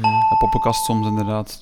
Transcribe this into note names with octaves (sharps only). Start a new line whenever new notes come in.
A5